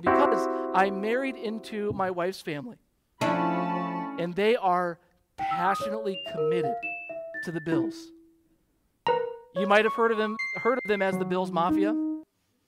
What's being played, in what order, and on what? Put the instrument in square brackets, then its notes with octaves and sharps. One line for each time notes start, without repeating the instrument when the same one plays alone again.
[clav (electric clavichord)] C4 E4 F#4 G4
[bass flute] F3 [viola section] A3 A5 B5 [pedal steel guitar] C#4 [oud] D4 E4
[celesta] G5
E6
D#6
C#5
F7
E5
A#4
F5
E7
E5
A6
[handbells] E4
A#4 B4 A#5
[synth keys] C#5
C#6
C7
F#3
D#4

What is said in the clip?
Because I married into my wife's family, and they are passionately committed to the Bills. You might have heard of them, heard of them as the Bills Mafia.